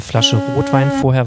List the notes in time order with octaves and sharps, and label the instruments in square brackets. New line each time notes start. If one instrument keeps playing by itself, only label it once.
[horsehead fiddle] C#4